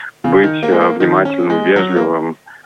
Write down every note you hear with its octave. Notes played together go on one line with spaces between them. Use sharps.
C#3
D#3
A#3
G#3
A#3
D#3
C#4
G#3
F#3
A#3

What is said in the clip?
быть внимательным, вежливым,